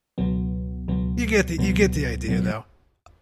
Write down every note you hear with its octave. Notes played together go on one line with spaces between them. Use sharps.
C#2 B2 F#3 B3
C#2 B2 F#3 B3
C#2 B2 F#3 B3
B2 F#3 B3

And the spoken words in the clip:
You get the you get the idea though.